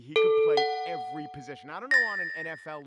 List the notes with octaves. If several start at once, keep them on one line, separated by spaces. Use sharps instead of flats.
A4
F#5
A6 A#6